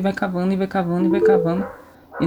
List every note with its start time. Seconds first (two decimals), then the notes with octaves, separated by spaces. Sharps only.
1.00 E4
1.11 F4
1.22 A4
1.32 B4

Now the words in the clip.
vai cavando e vai cavando e vai cavando e